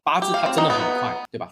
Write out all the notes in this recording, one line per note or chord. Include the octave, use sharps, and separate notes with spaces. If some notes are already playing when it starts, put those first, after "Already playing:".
G4
F5
C4
D#4
B3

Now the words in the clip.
八字它真的很快，对吧？